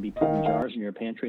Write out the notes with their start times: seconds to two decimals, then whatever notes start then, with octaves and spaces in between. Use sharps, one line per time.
0.16 D#5
0.21 D#3 F5
0.46 F5